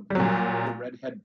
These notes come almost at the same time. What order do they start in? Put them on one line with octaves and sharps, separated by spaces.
G3 F#3 A#2